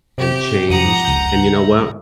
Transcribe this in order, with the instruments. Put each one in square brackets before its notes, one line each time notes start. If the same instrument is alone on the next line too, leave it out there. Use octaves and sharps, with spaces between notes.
[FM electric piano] C3 [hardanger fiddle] G4
[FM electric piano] F2 D#6 C#7 [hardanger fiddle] F#5 A#5
[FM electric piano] C#2 G6
E4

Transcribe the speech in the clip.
and changed. And you know what?